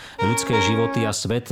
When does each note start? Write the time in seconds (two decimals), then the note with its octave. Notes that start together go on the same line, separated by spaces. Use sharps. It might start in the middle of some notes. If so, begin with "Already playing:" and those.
0.19 C#4 A#4
0.53 A#4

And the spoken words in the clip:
ľudské životy a svet.